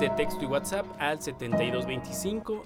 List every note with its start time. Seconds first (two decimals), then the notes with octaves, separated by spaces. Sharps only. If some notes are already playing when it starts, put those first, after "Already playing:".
Already playing: G#2 F#3 E5
1.52 F#2 E3 D#5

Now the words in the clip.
de texto y WhatsApp al 7225